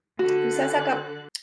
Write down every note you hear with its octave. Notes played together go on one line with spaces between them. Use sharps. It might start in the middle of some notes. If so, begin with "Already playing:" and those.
D3 F#4 A4 F#6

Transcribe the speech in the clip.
wie soll ich sagen,